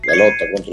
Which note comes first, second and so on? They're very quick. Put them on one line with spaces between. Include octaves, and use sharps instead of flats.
C7 G#6 C#7 D#7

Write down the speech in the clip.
la lotta contro